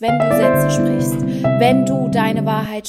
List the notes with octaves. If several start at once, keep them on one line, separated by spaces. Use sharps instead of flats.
D3 F5
E5
G3 B3 E4 D5
C5
D3
G3 B3 E4
C3
G3 C4
C3 E5
G3 C4
D3
G3 D4
D3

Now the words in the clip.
wenn du Sätze sprichst, wenn du deine Wahrheit